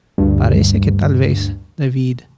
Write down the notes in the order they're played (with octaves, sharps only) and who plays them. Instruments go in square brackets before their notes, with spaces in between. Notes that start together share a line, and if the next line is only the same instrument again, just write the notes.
[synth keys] D2 G2